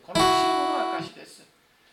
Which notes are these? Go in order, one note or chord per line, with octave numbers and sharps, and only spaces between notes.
E4 F#4